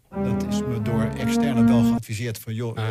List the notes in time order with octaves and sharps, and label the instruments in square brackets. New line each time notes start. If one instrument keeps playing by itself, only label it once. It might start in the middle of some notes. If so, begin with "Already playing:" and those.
[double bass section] E2 C#3 G3
G#3
C#2 C#3 A3
A#3
C2 A#2 A#3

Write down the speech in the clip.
dat is me door externen wel geadviseerd van, joh, Ah.